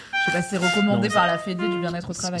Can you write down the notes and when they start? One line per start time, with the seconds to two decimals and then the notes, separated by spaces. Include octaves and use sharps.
0.13 G5
0.62 F5
1.11 D#5
1.59 F4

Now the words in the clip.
je sais pas si c'est recommandé Non, par la Fédé du bien-être au travail.